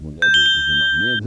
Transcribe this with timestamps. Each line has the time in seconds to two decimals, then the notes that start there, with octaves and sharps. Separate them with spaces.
0.22 G6
0.34 G7
0.46 G7